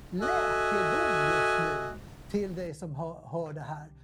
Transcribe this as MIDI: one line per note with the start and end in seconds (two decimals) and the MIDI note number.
0.21 1.92 66
0.21 1.92 69
0.21 1.92 75
0.21 1.92 76
0.21 1.92 80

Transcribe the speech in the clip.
läkedom just nu till dig som hör, hör det här.